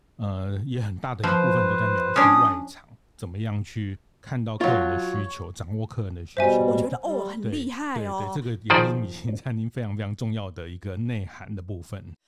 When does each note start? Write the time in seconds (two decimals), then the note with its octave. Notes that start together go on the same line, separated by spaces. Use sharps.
1.24 F3 B4 C5
2.16 C#4 D4 D#6
4.61 F#3 F4 C#5
6.37 B2 G3 C5 E5 G#5
7.04 G3
8.70 D#3 F3 G#4 C5 D5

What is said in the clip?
呃也很大的一部分都在描述外场怎么样去。看到客人的需求，掌握客人的需求，我觉得哦，很厉害哦。对，对，对，这个也都是米其林餐厅非常非常重要的一个内涵的部分。